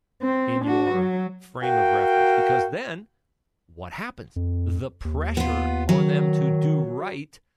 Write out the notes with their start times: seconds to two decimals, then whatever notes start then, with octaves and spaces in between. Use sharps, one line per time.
0.22 C4
0.64 D4 F#4
0.94 F#3
1.63 F#4 A#4 F5 G5
4.36 F2
5.05 D#2
5.37 B3 F4
5.89 D#3 F#3